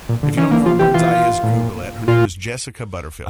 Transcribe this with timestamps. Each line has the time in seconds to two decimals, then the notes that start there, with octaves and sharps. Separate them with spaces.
0.09 A#2
0.23 D3
0.37 E3 C#4
0.51 E3 A#3
0.66 F3 F4
0.79 E3 G4
0.94 E3 F4
1.43 A2
1.51 A#2
2.08 A#2 F4